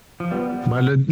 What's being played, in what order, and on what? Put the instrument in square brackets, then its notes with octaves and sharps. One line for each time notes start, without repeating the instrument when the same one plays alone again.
[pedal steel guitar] F3
[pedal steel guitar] G3 [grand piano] B3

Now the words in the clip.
Ben, le,